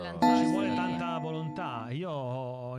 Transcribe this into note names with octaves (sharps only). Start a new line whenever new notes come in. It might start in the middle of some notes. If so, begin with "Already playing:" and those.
B3 D#4 F5 A5